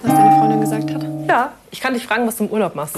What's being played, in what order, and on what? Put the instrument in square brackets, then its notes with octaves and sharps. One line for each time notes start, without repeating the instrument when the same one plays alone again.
[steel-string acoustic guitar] D3 C4 D#4 G5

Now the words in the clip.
Was deine Freundin gesagt hat? Ja, ich kann dich fragen, was du im Urlaub machst.